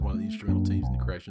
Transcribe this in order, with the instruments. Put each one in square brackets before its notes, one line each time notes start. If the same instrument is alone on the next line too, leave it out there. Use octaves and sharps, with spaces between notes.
[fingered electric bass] C2
A3
F#2 F#3 A#3 D4
B1